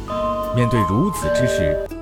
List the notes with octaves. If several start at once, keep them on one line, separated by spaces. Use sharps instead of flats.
A#3 D#5 C6 D#6
A#3 D5 G6
G4 D#5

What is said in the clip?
面对如此之势，